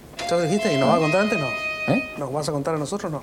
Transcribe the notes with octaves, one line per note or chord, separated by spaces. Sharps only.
F5
E5 C6
D#5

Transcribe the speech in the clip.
¿Tú lo dijiste y nos va a contar antes? No. ¿Eh? ¿Nos vas a contar a nosotros no?